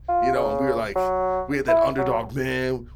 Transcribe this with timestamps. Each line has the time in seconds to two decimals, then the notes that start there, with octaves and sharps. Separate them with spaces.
0.09 F4
0.35 C#3
0.96 F#3
1.68 E4
1.98 F#3